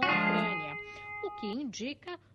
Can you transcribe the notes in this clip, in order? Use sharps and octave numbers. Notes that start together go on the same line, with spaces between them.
F#4
F3 G#3 D4 F4 G#4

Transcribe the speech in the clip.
a Ucrânia, o que indica